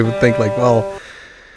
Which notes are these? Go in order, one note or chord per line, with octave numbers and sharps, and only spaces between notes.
G3